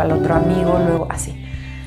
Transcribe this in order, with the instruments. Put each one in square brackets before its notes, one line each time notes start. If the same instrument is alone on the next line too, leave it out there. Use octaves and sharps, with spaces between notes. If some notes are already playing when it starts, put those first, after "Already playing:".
[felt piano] D2 D3 G3 [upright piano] F#4
[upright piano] F#4
E4
E4
E4
[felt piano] D3 G3 [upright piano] F#4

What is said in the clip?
al otro amigo, luego así.